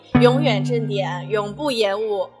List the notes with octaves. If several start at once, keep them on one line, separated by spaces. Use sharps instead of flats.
D3 B3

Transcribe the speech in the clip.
永远正点，永不延误。